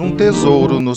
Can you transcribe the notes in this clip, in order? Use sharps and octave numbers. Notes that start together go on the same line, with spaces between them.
D3 F3
D#3
A#3 D#4 G4
E3
D#3 F3